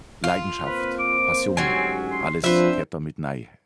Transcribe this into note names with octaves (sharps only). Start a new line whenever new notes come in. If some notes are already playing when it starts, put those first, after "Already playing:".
F4
A#3 C4 B4 C5
D6
D2 G#2 F#3 C4 C#4 G4 G#5
C6
F3 C4 D4 B4 C5 E5